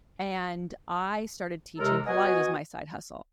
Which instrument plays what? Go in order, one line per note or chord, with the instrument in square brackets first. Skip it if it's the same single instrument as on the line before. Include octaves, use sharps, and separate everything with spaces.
[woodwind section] D#2 C3 G#3 A4 A#4 A#5
B2 F#4 D#5 F#5 G#5